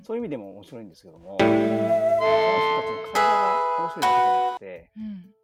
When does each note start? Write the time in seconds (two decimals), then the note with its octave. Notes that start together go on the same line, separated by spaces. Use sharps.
1.40 A2 G3 E5
2.21 A4 C6
3.15 G#4 B4 E5
4.02 F#4 B4